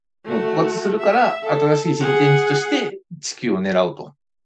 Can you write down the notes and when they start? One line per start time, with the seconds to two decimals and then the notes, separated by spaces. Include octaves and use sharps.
0.25 A3 F#4
0.99 E5
1.43 A4
2.00 G#4 F#5